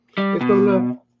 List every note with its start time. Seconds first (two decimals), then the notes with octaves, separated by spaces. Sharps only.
0.18 G3
0.41 B2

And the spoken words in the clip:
esto habla